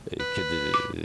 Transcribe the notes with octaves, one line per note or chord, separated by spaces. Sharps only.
B4
D6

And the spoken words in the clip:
E, Kiedy